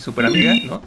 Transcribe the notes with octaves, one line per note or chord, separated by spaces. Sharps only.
A#3
F4
F3
A#3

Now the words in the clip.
súper amiga, ¿no?